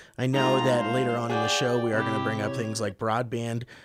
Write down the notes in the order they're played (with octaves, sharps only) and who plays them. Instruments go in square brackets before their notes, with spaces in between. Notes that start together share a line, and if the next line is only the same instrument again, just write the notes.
[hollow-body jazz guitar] A2 G#3 D#4 [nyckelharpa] F4 A#5
[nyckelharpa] C5 F5
[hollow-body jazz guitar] F#4 G#4 [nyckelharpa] D5 G5
[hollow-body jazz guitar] C3 [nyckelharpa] E4 G4
[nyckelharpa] C#5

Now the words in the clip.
I know that later on in the show, we are going to bring up things like broadband